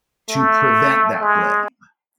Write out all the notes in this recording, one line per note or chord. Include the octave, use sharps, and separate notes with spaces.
A3
G#3